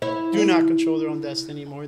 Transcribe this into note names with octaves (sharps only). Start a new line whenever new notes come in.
E4 C#5 E5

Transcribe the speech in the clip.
do Hey. not control their own destiny anymore.